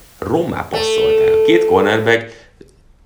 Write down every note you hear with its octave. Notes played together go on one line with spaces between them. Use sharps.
A3